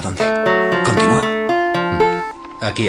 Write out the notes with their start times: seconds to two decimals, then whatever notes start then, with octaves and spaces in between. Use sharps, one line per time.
0.20 A3
0.46 F#3
0.72 F3
0.97 A3
1.23 A3
1.49 F4
1.74 F3
2.00 A4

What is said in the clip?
dónde. Continúa. Aquí